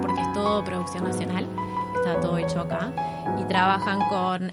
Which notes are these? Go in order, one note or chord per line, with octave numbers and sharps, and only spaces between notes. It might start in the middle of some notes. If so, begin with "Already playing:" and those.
Already playing: F#2 F#3 B3
B5
G#5
C#6
G#2 F#3 B3
B5
B5
B4
E2 E3 B3 C#5
C#5
E5
G#5
G#2 F#3 B3 G#5
B5
B5
G#5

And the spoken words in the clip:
porque es todo producción nacional, está todo hecho acá y trabajan con